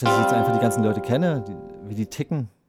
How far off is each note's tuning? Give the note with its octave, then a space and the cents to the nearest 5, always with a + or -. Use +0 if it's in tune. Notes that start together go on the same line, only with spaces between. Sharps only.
G3 +0 C4 +0 F4 +0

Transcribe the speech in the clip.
dass ich jetzt einfach die ganzen Leute kenne, die, wie die ticken,